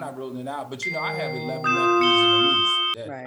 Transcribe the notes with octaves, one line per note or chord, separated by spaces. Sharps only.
D#3 C7
F4 D#6 G6 E7
C#7 G7